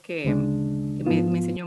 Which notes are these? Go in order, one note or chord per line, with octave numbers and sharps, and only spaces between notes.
D2 C#3 G#3 D4
G#2 F3 B3 F4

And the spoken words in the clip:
que, que me, me enseñó